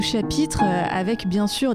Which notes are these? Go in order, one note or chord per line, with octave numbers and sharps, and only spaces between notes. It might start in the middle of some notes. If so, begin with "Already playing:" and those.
Already playing: D#3 A5
D#3
D#3 G#5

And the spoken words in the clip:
chapitres avec bien sûr